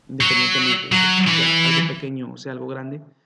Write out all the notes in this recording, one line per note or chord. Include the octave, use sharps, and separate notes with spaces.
F#3
F#3
E3